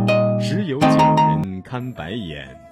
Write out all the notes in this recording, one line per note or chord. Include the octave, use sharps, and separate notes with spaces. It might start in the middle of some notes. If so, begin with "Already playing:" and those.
Already playing: A#2 G3 D#4
D#5
D#3 A3 C4 D#4 G5
A#5
A#5